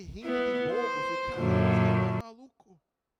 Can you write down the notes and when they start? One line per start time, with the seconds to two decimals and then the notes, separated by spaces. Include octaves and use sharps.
0.23 B3 E4
0.73 C5
1.35 F#2 A#2 D3